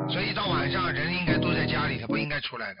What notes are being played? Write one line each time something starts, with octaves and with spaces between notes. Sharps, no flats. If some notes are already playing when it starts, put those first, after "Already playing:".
Already playing: C3 D#3 F#3
F2 C3 F3
E2 B2 G#3 B3 D#4
E3 A3 C#4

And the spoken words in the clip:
所以到晚上人应该都在家里的，不应该出来的。